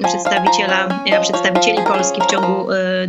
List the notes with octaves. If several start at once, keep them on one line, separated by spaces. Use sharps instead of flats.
F3 G#5
F3 F5
G#5
F3 A#5
C#4
C#4 G#5
F3 D#5
F3 C#5
F3 F4
F3 G#4
A#4
C#4 G#4
F3 A#4
C#5
A#4
F3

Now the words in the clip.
przedstawiciela, e, przedstawicieli Polski w ciągu e,